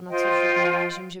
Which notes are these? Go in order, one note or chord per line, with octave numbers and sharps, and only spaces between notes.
F4 C5 D#5 G5